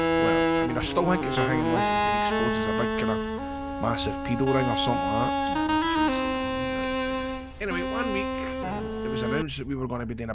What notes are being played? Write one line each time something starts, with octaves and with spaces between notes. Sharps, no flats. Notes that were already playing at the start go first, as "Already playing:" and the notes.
Already playing: E3
D#3
C#3
D#3
C3
C3
D#3
E3
G#3
A3
C#4
C#4
D#4
D#4
E4
D#4
C4
C4
F#3
G#3
A3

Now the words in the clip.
Well, I mean, I still think it's a thing unless it's been exposed as a big kind of massive pedo ring or something like that. Yeah, maybe shouldn't have said that. Right, okay. Anyway, one week um, it was announced that we were going to be doing a